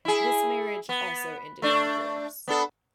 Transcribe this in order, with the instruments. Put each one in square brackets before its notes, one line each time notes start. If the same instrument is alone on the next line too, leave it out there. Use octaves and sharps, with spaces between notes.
[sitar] E4 G#4
B3
A3 D4
B3 D4 A4